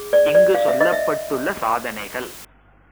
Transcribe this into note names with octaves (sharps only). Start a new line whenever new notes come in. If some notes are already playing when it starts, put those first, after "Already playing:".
Already playing: G#4
D5
D5
F5
E5
D#5
E5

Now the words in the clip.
இங்கு சொல்லப்பட்டுள்ள சாதனைகள்.